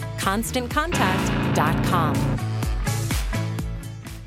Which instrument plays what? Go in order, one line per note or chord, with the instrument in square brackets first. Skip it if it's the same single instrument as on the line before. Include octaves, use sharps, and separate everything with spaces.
[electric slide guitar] A2 C#3 G3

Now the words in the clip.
ConstantContact.com.